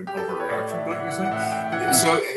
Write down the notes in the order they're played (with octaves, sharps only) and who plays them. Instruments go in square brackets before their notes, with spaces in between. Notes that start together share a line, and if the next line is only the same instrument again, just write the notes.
[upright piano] G4
A4
B4
C#5
A2 D5
E5
E3 F#5
F#5
F#5
A2 E5
G5
E3 F#5
F#5
E5